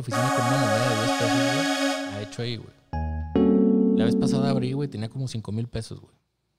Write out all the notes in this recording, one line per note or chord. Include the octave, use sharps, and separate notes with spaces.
C#4 C#5 D#5 F#5 G#6
D#2 G#5
G3 A#3 C4 C#4 F#4 A4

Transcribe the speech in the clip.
oficina con una moneda de 10 pesos, güey, la he hecho ahí, güey. La vez pasada abrí, güey, tenía como 5 mil pesos, güey.